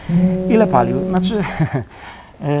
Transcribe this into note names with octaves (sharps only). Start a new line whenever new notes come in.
F3
F#3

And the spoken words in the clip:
Ile palił? Znaczy,